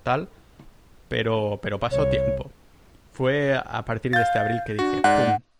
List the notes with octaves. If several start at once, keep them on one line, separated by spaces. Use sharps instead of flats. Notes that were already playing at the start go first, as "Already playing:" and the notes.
C2 C#5
F5 G6 A6
D4 F#4
G#2 D5 F#5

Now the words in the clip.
tal, pero, pero pasó tiempo. Fue a partir de este abril que dije, ¡pum!